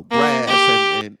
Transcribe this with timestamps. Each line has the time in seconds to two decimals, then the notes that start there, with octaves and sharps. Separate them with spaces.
0.11 A#3
0.47 G4